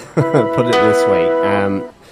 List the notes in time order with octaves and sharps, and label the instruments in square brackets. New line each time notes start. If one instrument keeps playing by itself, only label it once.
[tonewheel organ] E4 B4
[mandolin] B3